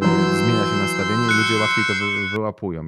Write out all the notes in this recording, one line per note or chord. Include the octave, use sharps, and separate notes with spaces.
E3 F#3 C6 E6 G6
F#6 C#7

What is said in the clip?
zmienia się nastawienie i ludzie łatwiej to wyłapują.